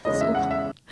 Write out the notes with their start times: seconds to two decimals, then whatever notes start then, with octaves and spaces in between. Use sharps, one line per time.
0.05 E2 C#3 G#3 C#4 E4 D#5
0.21 E5
0.35 F#5
0.51 E5